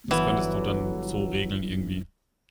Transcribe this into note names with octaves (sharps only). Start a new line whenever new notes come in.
G1 E3 F#3 B3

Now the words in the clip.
Das könntest du dann so regeln irgendwie.